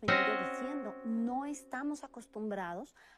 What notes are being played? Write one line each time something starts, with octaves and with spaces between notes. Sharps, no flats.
C4 C#4 F#4 D#5